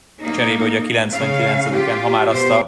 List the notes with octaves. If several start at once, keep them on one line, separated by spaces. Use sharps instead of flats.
A#3 D#4
C#3 F5
F4 G4
B2 G4 C5